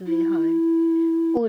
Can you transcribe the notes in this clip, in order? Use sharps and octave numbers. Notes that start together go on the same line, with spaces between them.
E4